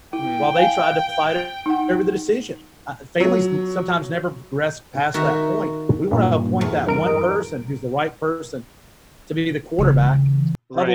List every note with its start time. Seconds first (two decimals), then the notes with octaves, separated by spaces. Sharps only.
0.13 E4 G5
0.56 F5 G#5
1.66 D#4 F#5
3.20 F#3
5.14 D#3 F#4 E5
6.11 G2 A#2
6.61 E2
6.87 G2 A#4 D7
9.79 C#3 E3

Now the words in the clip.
mm. while they tried to fight over the decision uh, families sometimes never progress past that point. We want to appoint that one person who's the right person to be the quarterback, huddle